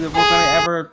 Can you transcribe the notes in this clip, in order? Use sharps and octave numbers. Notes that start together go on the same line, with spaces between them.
G#4